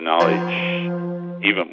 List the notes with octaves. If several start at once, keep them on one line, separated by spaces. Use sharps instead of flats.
F3 B3 F4 C5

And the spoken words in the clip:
knowledge even